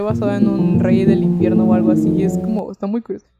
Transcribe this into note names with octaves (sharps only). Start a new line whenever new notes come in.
A#2
C4
C2
F3
A#2
A#1
A#1
F3
A2
A1
A1
D#3
F2
F#3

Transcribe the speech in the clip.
basada en un rey del infierno o algo así es como, está muy curioso.